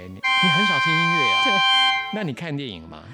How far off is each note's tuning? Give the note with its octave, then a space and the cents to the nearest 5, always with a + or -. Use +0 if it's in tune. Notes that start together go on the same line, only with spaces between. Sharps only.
G5 +0 C6 +0